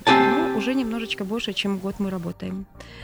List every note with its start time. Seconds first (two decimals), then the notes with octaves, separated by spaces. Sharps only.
0.07 C4 G4 G#5 A5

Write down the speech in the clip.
Ну, уже немножечко больше, чем год мы работаем.